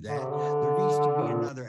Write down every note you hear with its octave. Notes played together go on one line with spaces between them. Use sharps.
D3
C3
D3
A#2